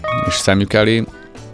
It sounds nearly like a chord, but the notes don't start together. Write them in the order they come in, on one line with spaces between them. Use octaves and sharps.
D#5 C#6 D#6